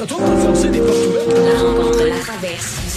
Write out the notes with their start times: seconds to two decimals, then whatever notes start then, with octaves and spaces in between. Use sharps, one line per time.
0.18 A2 F3 G3 C4
0.72 A#3
1.26 A#2 F3 A#3 C4